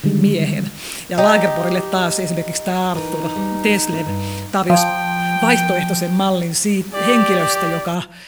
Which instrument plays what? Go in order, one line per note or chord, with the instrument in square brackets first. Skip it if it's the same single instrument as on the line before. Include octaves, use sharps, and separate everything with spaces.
[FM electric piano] D3 D#3 G3 G#3
[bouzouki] D#4 G4
[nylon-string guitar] E3 A#4 [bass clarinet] D#4
[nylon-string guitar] E2 G3
A#3 C#4
G2
[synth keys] F3 [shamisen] F5 [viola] G5
[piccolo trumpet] G4 [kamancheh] D5